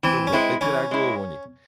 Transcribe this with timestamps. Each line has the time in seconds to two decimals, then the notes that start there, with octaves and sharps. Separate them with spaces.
0.03 E3 C4
0.27 C#4
0.33 G#3 C4 E4
0.61 E3 C#4
0.91 G#3 E4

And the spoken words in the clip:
Dobře, teď reagují oni.